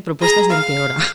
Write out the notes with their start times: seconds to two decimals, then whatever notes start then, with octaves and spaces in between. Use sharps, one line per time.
0.20 G#4 A#5
0.50 F5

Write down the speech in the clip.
Propuestas de Empeora.